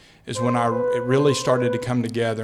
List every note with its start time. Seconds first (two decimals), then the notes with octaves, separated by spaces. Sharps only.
0.36 C5
0.71 B4
1.08 C5
1.44 B4